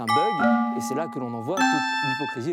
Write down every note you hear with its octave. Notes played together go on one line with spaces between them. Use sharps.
G#5 D6 B6
A3 A#3 D5
C4 G5 A5 E6 G6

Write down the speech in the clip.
un bug, et c'est là que l'on en voit toute l'hypocrisie